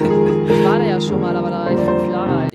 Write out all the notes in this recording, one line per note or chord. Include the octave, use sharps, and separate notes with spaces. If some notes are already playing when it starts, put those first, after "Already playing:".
Already playing: F2 D#3 G#3 A#4
G#4
G#4
F2 D#3 G#3 A#4
F2 D3 G3 A#3
F2 D3 G3 A#3 C5
D5
C5
C3 D#3